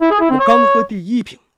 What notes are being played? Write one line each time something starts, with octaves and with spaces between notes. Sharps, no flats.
E4
G#4
E4
C4
C#5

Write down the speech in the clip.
我刚喝第一瓶